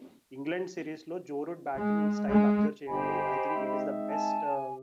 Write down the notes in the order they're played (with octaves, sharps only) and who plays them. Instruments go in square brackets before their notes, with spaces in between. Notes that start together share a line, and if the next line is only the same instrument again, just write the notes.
[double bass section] G#3
G#3
[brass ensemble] G1 [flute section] G4 C5 D#5 [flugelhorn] G#5 [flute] B5
[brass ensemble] G#3 C4 D#4 [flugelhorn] E5
[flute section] G#5 [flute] A5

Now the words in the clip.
ఇంగ్లాండ్ సిరీస్లో Joe Root batting style observe చేయండి. I think it is the best